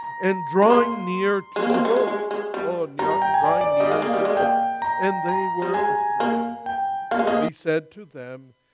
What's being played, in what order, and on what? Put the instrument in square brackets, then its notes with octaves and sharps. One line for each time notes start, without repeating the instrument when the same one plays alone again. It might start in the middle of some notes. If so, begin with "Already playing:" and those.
Already playing: [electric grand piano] A#5
[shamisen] G#3
[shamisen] A#3 [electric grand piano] C6
[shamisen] G#3
A#3
C4
A#3
G#3
G#3
G#3
G#3
G3
[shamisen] G3 [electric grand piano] A#5
[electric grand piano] A#5
G5
G#5
D5
D5
[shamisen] G3 [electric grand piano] D#5
[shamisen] G#3 [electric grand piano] F5
[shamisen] A#3
G3
G#3
[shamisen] A#3 [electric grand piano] G5
[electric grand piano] A#5
A#5
[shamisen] G3
[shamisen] G#3 [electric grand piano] G#5
[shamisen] A#3
[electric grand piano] G5
[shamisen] A#3 [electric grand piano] F5
[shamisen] G#3
[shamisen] A#3 [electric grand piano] D#5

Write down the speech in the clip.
and drawing near to the boat. Oh, drawing near the boat. And they were afraid. But he said to them,